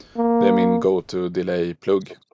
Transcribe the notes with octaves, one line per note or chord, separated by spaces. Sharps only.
A#3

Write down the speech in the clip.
Det är min go-to delay-plugg.